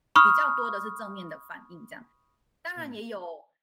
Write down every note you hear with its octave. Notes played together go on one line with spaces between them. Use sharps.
B5 C#6 D#6 F6